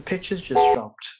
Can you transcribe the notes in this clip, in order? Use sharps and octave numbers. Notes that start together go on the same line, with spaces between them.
G#4 B4 F#5 A5